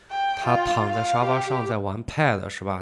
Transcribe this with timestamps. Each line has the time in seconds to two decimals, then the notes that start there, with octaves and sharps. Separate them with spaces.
0.10 G5
0.46 F4
0.90 F5
1.24 G4